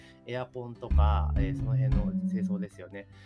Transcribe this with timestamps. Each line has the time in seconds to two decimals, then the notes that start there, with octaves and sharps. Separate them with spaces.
0.90 D2
1.36 C#3
1.59 C3
1.92 F#3 G3